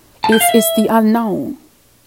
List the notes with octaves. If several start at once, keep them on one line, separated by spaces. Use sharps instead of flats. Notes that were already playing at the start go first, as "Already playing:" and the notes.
A5
G6
F5
E5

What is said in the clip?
It's it's the unknown.